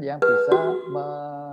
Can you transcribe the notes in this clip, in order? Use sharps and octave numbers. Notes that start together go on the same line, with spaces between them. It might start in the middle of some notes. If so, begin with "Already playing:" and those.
B4
F#4